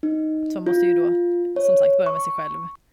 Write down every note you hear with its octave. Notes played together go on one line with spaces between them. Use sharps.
D#4
F4
C#5
C#6